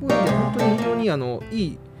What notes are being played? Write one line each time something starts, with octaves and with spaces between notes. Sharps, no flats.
D#4 G4 A#4 C#5 D5 F5
C3 G#3
C3 G3 A4
F3 A#3